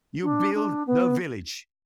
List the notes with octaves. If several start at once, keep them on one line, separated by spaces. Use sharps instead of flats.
D4
D4
B3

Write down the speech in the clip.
You build the village.